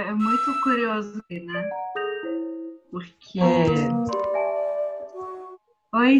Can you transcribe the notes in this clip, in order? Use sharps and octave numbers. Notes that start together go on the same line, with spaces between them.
E6
D5 G#6 D7
F#5 A#5
G#4 A4 D#6 G6 A#6 F7
E4 C5 C#5
B3 B4 A#5 C#6
A#3 A#4
G4 D5 B5 C6
E5 G#5 A5
F#4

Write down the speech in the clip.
é muito curioso, né? Porque. É. Oi,